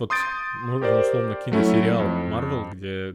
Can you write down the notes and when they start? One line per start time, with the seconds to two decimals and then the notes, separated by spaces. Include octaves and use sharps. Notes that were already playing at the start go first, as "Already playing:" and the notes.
0.10 C6 D#6 G6 A6 D7
0.82 G4 A#4 C5 D5
1.52 F#3 A3 C#4 E4
2.00 F2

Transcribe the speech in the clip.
вот, можно условно, киносериал Marvel, где